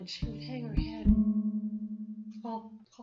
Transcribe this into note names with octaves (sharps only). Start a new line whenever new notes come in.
D3
D#4
G#3 A3